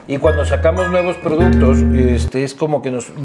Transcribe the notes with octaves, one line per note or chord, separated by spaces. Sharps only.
E2 G#6
B5 D#6 G#6
C#7 D#7
D#2 B2 A#3 G4 G6 A6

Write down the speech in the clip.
Y cuando sacamos nuevos productos, este, es como que nos